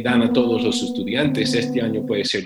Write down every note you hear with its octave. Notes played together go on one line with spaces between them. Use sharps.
A#3
B3
B3
D3 G3 A#3 C4
B3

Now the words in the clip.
dan a todos los estudiantes. Este año puede ser